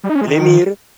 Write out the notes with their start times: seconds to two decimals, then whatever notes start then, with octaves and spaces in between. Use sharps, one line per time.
0.04 G3
0.10 D#4
0.15 C#4
0.21 G#3
0.27 D#3